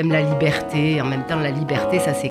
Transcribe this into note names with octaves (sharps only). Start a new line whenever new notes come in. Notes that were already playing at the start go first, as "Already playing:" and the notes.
G#2 C#4
A#3
E3 B3
A#3
G#2 F#4
G#4
F#4
E4
E3 D#4
B3
G#2 C#4
B3